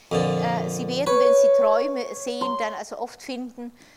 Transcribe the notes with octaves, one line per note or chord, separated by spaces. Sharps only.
F2 A#2 D3
B4 C#5
C6